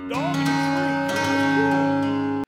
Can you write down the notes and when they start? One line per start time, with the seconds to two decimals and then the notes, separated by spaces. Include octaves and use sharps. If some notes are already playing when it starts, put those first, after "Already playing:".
Already playing: F#2
0.14 D#3 F#3
0.34 C#4
0.45 F#2 D#4
0.77 F#3
1.08 G#2 C#4
1.16 D#4
1.24 C#4
1.40 D#3 F#3
1.71 G#2
2.02 G#3